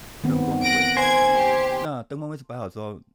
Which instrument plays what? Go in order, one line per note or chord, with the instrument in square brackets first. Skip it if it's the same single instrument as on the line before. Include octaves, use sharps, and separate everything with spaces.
[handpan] D#3 B3 C4
[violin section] F#6 A#6 D7
[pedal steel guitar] C5 G#5 [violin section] G#6
[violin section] G4